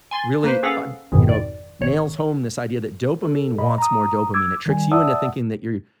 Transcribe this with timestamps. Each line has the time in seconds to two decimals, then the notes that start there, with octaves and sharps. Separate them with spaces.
0.11 G#5 C6 A6
0.44 A#3 B4 C5
0.63 C#4 G#4 A4 B4 F5 F#5
1.12 G#1 F2 G#2 B2 D#3
1.29 D5
1.81 G#1 C#5
3.22 A4
3.58 A#2 D#5 B5
3.78 A#5 D#6
4.34 D6 E6 G#6
4.66 D#3 G3 G#5
4.92 D5 E5 F#5 A5 D#6 E6